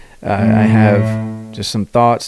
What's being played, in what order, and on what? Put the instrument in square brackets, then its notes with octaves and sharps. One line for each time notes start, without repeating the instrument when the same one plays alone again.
[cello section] A2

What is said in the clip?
uh, I have just some thoughts.